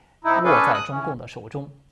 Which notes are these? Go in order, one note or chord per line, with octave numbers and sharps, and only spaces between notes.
C3 D#4 E4
C#4 D4 G#4 A4 B4
D#6 F#6
E3 C#4